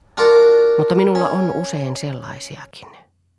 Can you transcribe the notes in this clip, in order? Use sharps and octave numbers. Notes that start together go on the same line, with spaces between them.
D4 F4 F#4 A#4
C#4